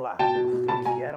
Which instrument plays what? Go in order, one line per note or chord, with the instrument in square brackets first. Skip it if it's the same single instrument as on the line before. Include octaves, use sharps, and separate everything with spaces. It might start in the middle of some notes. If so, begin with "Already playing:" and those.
[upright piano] B2 G5 A5
B2
B2
B2 A5 B5
B2 G#5 A#5